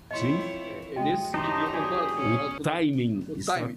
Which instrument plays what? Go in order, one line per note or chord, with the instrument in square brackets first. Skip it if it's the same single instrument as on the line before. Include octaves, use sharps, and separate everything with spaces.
[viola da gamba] F2 E4 C#5 [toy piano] D#5 C6
[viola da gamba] G#3 [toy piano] F#4 D#5 G5
[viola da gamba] F#2 E3 G4 [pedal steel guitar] D#4 A5 C6
[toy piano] F#4 D5 G#5 [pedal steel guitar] G#4
[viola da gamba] B2 C#4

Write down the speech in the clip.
Sim. É, é nesse sentido, e eu concordo com o, Ronaldo. Timing o estratégico.